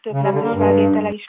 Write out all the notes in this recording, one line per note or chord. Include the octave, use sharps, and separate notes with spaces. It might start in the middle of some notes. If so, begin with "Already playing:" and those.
C#3
G3
D3
A#3
G2